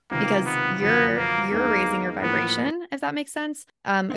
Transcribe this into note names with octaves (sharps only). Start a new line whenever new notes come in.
C#2 C3 D#3 A#3
B3
F#2 D3 F3 B3
A#3
D#2 D#3 G#3 A#3 B3 D4
A2 F3 A#3 B3